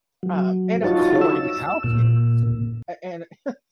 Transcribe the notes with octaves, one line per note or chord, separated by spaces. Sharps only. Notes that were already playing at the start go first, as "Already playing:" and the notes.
F#3
D#4 F4 F#4 C#5 A5
E6
A#2